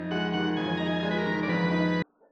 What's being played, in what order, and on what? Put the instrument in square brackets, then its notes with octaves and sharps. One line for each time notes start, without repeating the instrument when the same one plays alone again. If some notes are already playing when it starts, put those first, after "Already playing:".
Already playing: [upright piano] F2 D#4
[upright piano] G#3 [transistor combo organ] F#5
[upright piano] D#3 [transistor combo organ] F#5
[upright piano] F2 [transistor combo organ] G#5
[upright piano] D#4 [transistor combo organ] A#5
[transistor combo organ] G#5
[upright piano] G#3
[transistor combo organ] B4
A#4
[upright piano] D#3
[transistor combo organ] D5
[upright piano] F2 [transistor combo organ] B4
[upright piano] D#4